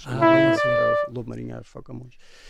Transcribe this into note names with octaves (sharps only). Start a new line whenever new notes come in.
E4
D5